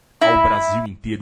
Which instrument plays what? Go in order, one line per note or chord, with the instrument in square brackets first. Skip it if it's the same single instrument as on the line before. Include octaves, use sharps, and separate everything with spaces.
[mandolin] E4 [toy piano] E5